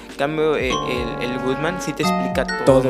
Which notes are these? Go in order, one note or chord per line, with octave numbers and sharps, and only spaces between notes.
D2 C#4 C6 C#6
F#3 D#5 F5 A5 D#6
A4 F#6 A#6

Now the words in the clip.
En cambio, eh, el, el Goodman sí te explica todo, Todo.